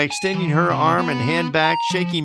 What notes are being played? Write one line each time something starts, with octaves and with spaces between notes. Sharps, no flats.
G#5
E3
C3
B3
A#5
F3